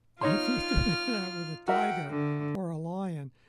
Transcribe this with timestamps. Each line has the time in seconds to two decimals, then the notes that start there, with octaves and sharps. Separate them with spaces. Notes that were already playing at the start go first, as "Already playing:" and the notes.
0.21 D#4 F4 C#5 C6 F6
1.68 F#4 A#4 E5 F#5 G5
2.10 D3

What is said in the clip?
if you're doing that with a tiger or a lion,